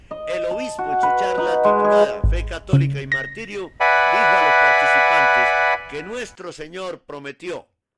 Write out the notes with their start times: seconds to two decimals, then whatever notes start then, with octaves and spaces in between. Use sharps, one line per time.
0.11 D#5
0.51 A5
0.78 F#4
1.03 B4
1.38 D#4
1.64 G#3
1.84 G#4
2.24 G#1
2.73 C#3
3.12 A#6
3.80 B4 D5 E5 F#5 G#5 B5